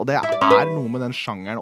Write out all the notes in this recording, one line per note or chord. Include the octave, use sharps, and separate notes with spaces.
E4
D5
C#4
B4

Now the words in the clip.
Og det er noe med den sjangeren